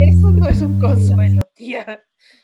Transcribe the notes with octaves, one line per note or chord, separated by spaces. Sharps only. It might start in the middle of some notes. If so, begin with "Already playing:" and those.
Already playing: F2
G2